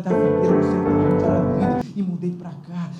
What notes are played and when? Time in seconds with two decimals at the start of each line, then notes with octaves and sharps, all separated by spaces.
0.10 F#2 D3 A3 C5
0.24 B4
0.36 A4
0.48 F#2 D3 A3 G4
0.86 G1 F#2 D3 A4
1.05 B4
1.23 G1 F#2 D3 E5
1.62 C3 G3 B3 F#5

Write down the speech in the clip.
da videira, não sei de onde, eu era líder e mudei para cá.